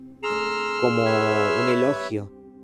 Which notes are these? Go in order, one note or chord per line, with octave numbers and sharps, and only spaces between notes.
G#4 A#5 C6 E6 F6
B4 C#5 E5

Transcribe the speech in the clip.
como un elogio,